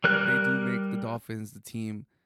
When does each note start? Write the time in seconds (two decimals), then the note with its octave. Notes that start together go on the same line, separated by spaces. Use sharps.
0.04 G3 A#4 F#6